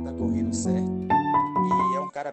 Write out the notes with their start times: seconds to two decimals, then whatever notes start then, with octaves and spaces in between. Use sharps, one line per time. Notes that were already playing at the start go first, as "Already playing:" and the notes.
Already playing: E2
0.20 F#1
0.65 F#3
1.10 D3 A5
1.34 B5
1.56 F#3 B5
1.71 B5
1.79 C6